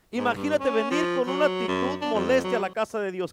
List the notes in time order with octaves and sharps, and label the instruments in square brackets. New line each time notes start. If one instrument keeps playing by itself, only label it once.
[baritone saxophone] G#2
G2
C#4
F3
F#3
F#2
D4
F2
F#3